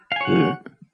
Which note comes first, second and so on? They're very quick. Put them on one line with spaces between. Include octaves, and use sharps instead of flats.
F5 G#5 C#5 F#5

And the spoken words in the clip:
예.